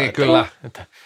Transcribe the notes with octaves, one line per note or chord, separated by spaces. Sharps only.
E4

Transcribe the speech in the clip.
Niin että, kyllä. Että,